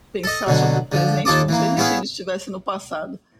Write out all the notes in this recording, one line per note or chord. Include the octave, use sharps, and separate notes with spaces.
A4 D#5
B2 D3 F#3
D3 F3
D#2 F4 A4 A5 D6 D#6
E3 A#3
B3 E4 G#4 C#5 F5